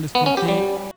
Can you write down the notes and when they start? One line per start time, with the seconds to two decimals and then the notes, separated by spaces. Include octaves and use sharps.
0.15 B3
0.26 C#4
0.37 G4
0.48 G3